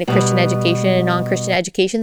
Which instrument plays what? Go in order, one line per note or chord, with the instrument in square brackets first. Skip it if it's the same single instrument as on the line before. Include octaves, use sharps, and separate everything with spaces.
[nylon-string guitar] B2 G3 B3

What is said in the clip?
a Christian education and non-Christian education.